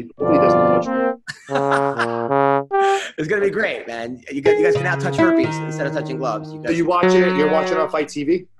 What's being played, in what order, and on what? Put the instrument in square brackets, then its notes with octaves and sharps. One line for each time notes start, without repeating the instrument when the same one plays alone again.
[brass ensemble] G1 F2 B2 F4 D5
A#3 C4
[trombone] C#3
A#2
C#3
G4
[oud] G#4
C#3
E4
D#3
[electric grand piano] F#3